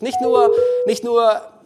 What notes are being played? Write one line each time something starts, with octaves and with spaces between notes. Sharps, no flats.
F#5
A#4
G#4
A#4
B4